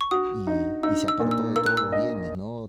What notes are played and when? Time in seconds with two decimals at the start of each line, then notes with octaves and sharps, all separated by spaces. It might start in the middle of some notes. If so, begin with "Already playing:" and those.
0.01 C#6
0.11 F#4 D#6
0.47 D#4
0.83 D#4 E6
1.08 E6
1.20 A#2
1.31 E6
1.56 A#3 E6
1.66 F#6
1.77 E6
1.92 D#5